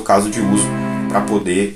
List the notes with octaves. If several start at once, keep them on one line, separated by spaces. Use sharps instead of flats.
C3 G#3 C4 E4